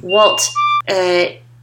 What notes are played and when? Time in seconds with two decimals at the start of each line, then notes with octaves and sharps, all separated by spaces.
0.09 F7
0.55 D6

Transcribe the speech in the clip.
volt uh,